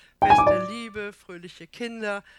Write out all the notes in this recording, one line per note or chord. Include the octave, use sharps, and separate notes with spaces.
G5
G#5
D6
D5